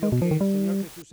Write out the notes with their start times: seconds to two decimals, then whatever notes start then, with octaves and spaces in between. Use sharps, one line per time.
0.03 G#3
0.12 B2
0.22 F3
0.31 D#3
0.41 G3